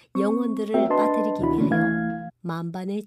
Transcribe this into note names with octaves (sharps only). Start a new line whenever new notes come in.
C4 C#6
A3 C4 F#4 A#4 E5 G5
D4 B4 D#5 A5 C6
D2 B2 D4 E4 F#4 B5
E3 A3 A#3 C#4 D4
C2 E3 A3 F5 G#6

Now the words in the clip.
영혼들을 빠뜨리기 위하여 만반의